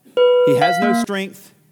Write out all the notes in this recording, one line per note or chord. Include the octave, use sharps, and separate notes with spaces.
B4
F5
A#3